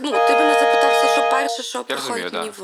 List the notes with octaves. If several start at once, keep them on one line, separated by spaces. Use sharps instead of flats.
A#4 D#5 F5 G#5 D#6